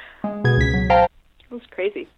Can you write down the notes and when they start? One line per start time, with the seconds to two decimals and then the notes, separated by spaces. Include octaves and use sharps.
0.24 G#3
0.44 B2 G#4 G#6
0.58 C#2 B6
0.74 F#3
0.90 C5 F5 G5 A5 A#5